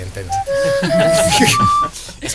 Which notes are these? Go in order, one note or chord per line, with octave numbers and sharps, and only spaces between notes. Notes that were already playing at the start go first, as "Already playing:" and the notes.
G5
C#5
E5
G#5
D6